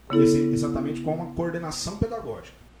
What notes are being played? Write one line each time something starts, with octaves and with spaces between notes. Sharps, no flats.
C#3 B3 E4 A4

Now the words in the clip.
exatamente com uma coordenação pedagógica.